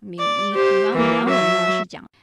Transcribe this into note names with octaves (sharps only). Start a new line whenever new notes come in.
D5
G4 C5
E3 A#3
F#3 E5